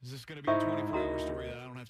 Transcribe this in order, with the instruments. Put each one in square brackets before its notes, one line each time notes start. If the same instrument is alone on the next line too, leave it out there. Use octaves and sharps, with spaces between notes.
[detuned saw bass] G#2 [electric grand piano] D#4 E4 [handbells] C5 [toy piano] E5 C#6
[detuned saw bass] D2 [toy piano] F#4 A#5 C6 [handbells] A#4 D#5